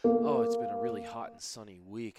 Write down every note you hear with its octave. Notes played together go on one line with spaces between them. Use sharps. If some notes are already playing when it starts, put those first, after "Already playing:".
A#3